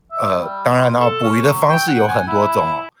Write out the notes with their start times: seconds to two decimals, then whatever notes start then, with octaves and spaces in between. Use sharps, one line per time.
0.11 E5
0.40 G3
0.77 F4
0.99 A4
1.23 C#4
1.43 F#3
1.69 G5
1.88 F#5
2.08 G#5
2.27 E4